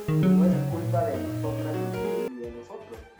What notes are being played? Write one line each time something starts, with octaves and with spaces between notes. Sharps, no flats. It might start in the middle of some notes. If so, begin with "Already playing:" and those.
Already playing: G#3 G#4
D#3
F#3
D#4
C#3 F#3 F#4
G#2
A#2
G#2
F#2 D#4
A#2
C#4
D#4
F#3 F#4
A#4
G#3 G#4